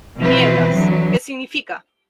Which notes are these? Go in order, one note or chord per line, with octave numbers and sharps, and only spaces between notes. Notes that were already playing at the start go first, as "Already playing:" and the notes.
B2 E3 F3 C4 E4 B4
D3 E3 F#3